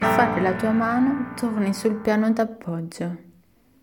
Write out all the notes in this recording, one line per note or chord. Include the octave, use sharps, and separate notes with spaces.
A#1 G2 D3 E5 G5 A#5